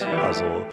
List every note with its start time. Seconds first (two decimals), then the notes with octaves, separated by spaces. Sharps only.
0.01 G3
0.07 E4
0.12 E3
0.18 G4
0.23 A3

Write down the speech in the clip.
Ja, ja. Also